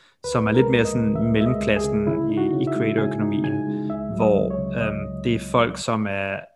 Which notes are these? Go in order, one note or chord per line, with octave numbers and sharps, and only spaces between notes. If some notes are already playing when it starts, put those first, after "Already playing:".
C#2 B4
G#3
A#4
C#2
D#5
C#3
C#2 E5
G#3 E5
D#5
C#2
G#4
C#3
C#3 E4
D#4
F#4
C#3
E5
G#3
C#3 G#5
D#4
C#3 G#5
G#3
C#2 E5
F#3
D#5
C#2
C#5
C#3
C#2 D#5